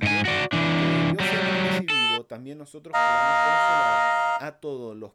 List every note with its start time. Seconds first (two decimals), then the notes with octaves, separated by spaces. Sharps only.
0.03 G#2 G#5
0.25 F#4 D5
0.53 E3 D4
1.20 F#3 G3
1.90 A4
2.94 D#5 F5 A#5